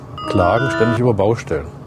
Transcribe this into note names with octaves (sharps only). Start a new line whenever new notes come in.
D#6
D#4 D6
F6
E4 F#6
A6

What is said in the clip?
klagen ständig über Baustellen.